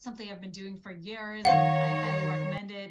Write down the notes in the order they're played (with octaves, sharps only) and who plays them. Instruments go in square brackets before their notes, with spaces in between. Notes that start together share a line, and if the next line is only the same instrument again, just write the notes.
[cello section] D#3 C#5 [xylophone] F5 F#5